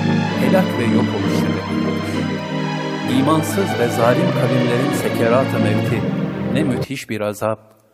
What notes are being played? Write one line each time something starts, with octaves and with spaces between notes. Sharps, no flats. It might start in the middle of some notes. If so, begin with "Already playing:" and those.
Already playing: G#2 D#3 F#3 A#3 G#5 A5
G#2 F3 A3 D4 B5
B5
G2 E3 G3 A#3 D#4 C6
D#3 G3 C4 D#4 B5
G#5
G#2 E3 A3 D4 G5
F#5
C3 D#3 F#3 B3 D#4 D5
C#5
A2 F3 A#3 C#4
F2 C3 D#3 G3